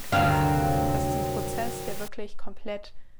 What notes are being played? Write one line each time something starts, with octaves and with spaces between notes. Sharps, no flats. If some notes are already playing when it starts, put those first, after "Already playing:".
D2 G2 C3 D#3 F#3 C4 F5